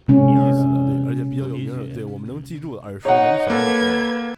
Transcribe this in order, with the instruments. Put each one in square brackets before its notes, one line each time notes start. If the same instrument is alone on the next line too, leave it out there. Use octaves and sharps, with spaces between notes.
[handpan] C3 G#3 C#4
[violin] D#4 [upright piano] C#5 F#5
[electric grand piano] A#3 A4 [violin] B4 G#6